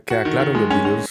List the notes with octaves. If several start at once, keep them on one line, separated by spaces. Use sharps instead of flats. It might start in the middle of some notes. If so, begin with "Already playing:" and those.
F#4
D#3
D#3
G#3
C#4
C#4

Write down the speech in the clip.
queda claro, los Beatles